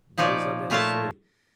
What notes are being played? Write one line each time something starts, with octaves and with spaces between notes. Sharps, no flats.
A#2 F3 D#4 C#5 D5
A#2 A3 F4 A#4 C#5 A5